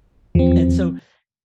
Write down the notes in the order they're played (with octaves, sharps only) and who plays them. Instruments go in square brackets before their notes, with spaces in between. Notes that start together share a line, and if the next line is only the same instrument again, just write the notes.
[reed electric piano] E2 [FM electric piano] F3 C4